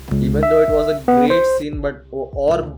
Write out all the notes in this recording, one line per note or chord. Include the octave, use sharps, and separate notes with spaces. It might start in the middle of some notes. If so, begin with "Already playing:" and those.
C#2
E5
B3
C5